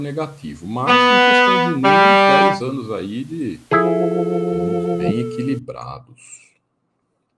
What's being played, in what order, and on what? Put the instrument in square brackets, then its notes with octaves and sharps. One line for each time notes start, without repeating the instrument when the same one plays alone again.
[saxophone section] B3
G3
[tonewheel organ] F3 [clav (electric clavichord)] E4 G#4 [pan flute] A4